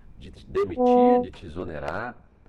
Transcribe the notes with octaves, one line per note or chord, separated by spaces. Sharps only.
B3